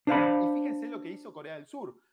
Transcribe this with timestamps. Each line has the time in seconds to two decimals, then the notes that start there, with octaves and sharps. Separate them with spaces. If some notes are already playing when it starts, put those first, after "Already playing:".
0.07 D4 C5 F5 B5